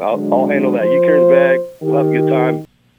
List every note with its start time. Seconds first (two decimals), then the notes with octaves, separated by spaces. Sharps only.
0.12 D3 F#3 G#3
0.79 F3 C5
1.82 D#3 G4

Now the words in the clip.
I'll, I'll handle that. You carry the bag. We'll have a good time,